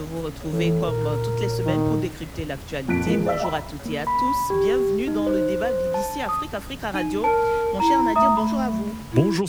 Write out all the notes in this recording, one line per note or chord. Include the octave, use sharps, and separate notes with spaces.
A2 E3
A#2 A#4
D#3
F2 A#2 F#6 B6 D7
E3 F3 G#3 A#3
D5 E5 F5 E6 B6
D#5 E5 G5 A#5 B5
A#3
B5
G4
D#4
C5
C5
A5
D#6
D#4 D#7
A#4 A5
E4 A#5
A3 E5 A#5 D#6
B5
E4